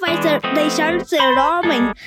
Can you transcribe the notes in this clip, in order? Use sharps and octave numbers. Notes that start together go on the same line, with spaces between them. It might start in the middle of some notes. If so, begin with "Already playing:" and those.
E3 G#3 B3 D4
F3 A3 B3 C4 D#5
C5 B5 C6
G3 G#3 A#3 A4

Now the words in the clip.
vai ser, deixar de ser homem